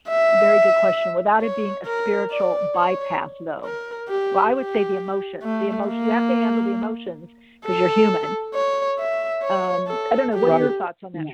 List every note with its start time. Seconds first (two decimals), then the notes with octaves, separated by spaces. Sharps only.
0.08 E5
1.41 C#5
1.86 A#4
2.31 D5
2.75 C#5
3.65 A#4
4.08 G4
4.53 G4
5.43 A3
5.88 A#3
7.65 A4
8.55 C#5
8.99 E5
9.43 C#5
9.88 A4
10.33 G4